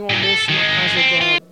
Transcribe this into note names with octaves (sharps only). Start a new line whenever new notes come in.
G2 A#2
A4
D#3 G#3
C4
F4